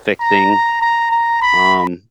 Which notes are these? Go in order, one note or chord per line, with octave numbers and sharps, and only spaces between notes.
A#5
A#5
A#5
A#5
B5